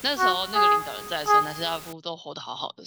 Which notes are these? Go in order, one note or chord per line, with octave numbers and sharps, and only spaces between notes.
F#4
G#4
G#4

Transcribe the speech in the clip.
那时候那个领导人在的时候，南斯拉夫都活得好好的。